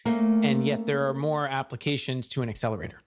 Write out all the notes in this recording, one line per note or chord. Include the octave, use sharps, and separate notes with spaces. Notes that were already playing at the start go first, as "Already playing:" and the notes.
A3 A#3 C#4 A#4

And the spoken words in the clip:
and yet there are more applications to an accelerator?